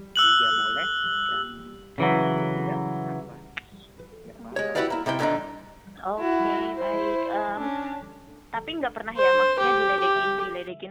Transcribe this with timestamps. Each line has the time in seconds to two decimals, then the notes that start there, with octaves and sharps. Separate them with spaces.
0.16 E6 F#6 F#7
1.98 C#3 E3 F#3
4.56 G#3 C#5
4.75 E4 F#4 G4 B4 D5 F5
4.90 A#3 E4
5.06 C3 D#3 E4 G5
5.19 D2 A#2 D3 G3 D4 D#4
6.19 E4 F#4
6.76 E4 C5
7.56 C#4 D4
9.17 C5
9.59 G4
9.99 G4